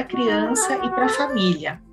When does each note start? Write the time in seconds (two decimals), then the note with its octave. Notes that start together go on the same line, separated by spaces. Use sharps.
0.09 F#4
0.27 D#4
0.46 A#4
0.55 A4
0.61 F#4
0.67 G4
0.78 F#4
0.90 F#4
1.01 A4
1.13 C5
1.29 D5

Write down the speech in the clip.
a criança e para a família.